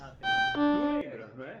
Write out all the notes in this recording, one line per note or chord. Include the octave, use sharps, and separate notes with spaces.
G5
D4